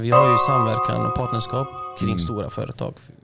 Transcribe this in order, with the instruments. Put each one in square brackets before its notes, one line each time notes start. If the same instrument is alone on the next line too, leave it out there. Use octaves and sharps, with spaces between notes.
[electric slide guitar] F#4 [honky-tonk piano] C5 B5 C6 [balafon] D5 [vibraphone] D#6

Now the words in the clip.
Vi har ju samverkan och partnerskap kring mm. stora företag